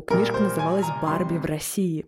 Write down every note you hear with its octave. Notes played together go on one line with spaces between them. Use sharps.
A#1 A#2 G3 A#4
C5
G#5
A#5
C2 C3 G3 C6